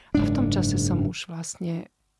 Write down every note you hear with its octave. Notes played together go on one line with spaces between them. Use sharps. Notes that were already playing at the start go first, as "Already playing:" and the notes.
F#1 G#2 D4